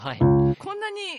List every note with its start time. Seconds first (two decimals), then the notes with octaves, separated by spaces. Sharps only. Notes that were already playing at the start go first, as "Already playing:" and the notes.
0.21 C#2